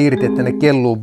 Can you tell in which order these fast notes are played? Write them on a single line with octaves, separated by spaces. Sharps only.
G4 G#3 G#4 C4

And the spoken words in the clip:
irti, että ne kelluu